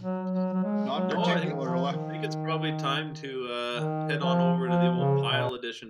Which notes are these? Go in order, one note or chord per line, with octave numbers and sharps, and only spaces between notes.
F#3
F#3
F#3
G#3
F#3
F3
D#3
F3
D#3
D#3
F3
F3
C#3
B2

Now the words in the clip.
Not No, I think- particularly. I think it's probably time to uh, head on over to the old pile edition